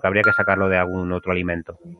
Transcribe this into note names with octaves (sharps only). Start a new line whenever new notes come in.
F6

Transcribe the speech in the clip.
Que habría que sacarlo de algún otro alimento.